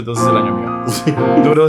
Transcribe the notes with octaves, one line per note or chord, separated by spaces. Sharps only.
A#2 F3 C4 D6
D#6
C3 F3 A#3